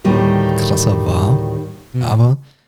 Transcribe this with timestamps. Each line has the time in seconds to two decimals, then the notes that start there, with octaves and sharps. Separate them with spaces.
0.04 D2 A2 D#3 G3 A#3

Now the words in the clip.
krasser war. Mhm. Aber